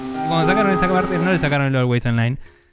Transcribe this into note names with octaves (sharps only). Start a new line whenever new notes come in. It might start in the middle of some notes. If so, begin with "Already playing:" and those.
Already playing: C3
D#3
F2 G#4
F2
F#3
C#4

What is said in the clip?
Y cuando sacaron esa parte, no le sacaron el Always Online.